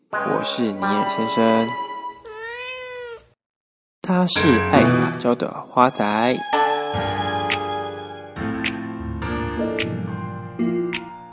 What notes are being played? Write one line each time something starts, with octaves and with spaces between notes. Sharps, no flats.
G#3 C#4 B4 G5
G3 C#4 E4 G#4 B5
F#1 G#6 D7
B2 E3
G#5 G#6
D3 D4 A4
G#4
D2 G#2
A#3 E4 A4 A#4 D5 D#5
G#2 B2 E3 F3 G3
F3 A#3 E4 F4 D6 C7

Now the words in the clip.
我是尼尔先生，他是爱撒娇的花仔。